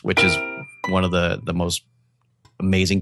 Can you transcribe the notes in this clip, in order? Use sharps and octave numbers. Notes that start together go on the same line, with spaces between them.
C3 E4 A#4 D7
B5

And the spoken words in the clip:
which is one of the the most amazing